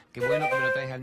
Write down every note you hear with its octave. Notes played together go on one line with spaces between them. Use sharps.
B4
D#5
G5
C5